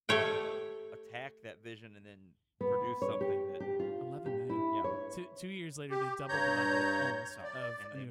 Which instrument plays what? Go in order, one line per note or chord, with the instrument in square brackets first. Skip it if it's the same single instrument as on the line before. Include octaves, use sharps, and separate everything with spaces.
[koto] A3 G4 C#5 G5
[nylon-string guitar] B3
C#5
G4
G4
F4
G4
E4
C#5
[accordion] G4
G2 C#5 A#5 G6
D5